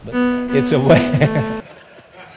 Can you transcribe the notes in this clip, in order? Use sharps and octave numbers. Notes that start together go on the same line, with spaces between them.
B3
B3
B3
A3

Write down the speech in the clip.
But it's a way.